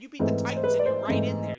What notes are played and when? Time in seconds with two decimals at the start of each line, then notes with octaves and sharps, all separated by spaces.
0.19 G#2 E3 A3 C4
0.57 C5
0.64 B4
0.79 D5
0.86 C5
1.08 G#2 E3 A3 C4